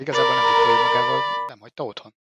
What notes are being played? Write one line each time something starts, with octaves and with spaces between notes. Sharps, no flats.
A#4 D5 B5